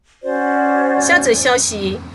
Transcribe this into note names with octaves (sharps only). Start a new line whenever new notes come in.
C#4 F#4 C5 D5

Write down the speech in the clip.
下则消息